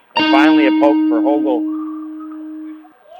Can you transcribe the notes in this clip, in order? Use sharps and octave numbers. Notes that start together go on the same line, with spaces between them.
D#4 A#5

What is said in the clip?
and finally a poke for Hogel